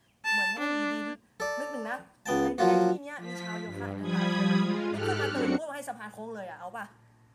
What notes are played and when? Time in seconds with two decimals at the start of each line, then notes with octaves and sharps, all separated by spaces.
0.25 A5
0.59 D4
1.40 A4 D5
2.26 C#2 B3 G5 A5
2.58 F3 F#3 A#3 F4 F#4
3.17 F3 B6
3.65 G2
4.02 F3 G3 B5 D#6 G#6
4.59 G#3 F4
4.90 G#2 G4 A4 F6 F#6
5.26 F#2 C4 D4 F#4 C#7